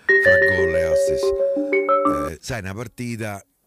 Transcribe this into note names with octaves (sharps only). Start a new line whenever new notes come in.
G4 A#6
C#5 A6
G4 A#6
G4
C#5
C#5
G4
G4
C#5
D4
G4 C#7
C#5 E6
D4 D6